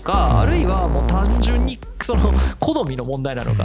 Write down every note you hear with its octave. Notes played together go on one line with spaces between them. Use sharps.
A#1
C2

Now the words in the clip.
かあるいはもう単純にその好みの問題なのか。